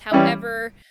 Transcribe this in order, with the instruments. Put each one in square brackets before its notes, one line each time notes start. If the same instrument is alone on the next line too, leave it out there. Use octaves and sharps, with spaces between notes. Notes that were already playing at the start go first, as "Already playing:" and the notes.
[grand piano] E3 G3 C#4 E4